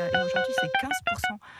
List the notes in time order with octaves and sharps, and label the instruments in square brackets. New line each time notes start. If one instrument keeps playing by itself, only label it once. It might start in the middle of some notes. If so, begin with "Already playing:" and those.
Already playing: [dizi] C5
[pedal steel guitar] F#5
F#5
F#5
G5
F#5
F5
F#5